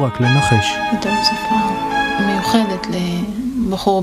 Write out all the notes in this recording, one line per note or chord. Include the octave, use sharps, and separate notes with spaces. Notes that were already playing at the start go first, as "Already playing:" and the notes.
Already playing: G#3 D#4
G#5
A5
E3 A3 C#4 A5
G#5
A5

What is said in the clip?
רק לנחש. הייתה לו שפה מיוחדת לבחור